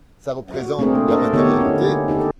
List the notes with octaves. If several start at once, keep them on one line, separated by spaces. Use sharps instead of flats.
F#4
A3 A#3 C4 D4 G#4 A#4
A4 A#4 D#5
D3 B3 D#4 G4 C#5
C#4 E4
D#4 G4 A4